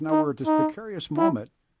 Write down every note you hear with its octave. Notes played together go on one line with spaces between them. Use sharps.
D#4
D#4
E4